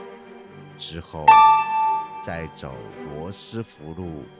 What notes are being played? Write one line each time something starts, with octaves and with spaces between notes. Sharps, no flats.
A5 D6